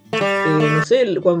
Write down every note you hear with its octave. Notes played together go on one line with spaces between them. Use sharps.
A3
G3
A3